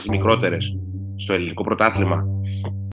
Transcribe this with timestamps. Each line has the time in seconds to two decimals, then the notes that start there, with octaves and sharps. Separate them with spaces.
0.09 G2
0.30 B2
0.51 G2
0.73 F#2
0.93 G2
1.36 F#2
1.79 G2
1.87 F#2
1.95 G2